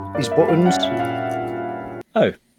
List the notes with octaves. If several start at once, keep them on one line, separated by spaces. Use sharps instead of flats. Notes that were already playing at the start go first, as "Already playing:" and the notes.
Already playing: G2
A#3 D5
E5
G3
F5
C#4 F#5
E5
A#2
F5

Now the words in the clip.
is buttons. Oh,